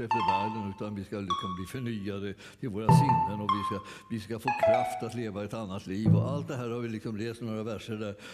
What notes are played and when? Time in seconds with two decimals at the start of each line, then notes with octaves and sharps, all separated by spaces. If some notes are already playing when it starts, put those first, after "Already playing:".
0.11 A5
0.20 C6
0.28 A5
1.30 C#6
2.89 C3 E3 A5
3.09 A5
3.49 C6
4.48 G#5
4.63 E5
4.74 F#5
6.06 A2 E3